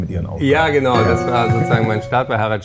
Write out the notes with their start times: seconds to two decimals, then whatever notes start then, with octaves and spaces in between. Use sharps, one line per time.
0.10 G2
0.94 B2 F3 C#5 F#5 C#7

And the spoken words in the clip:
mit ihren Aufgaben. Ja, genau. Ja. Das war sozusagen mein Start bei Harald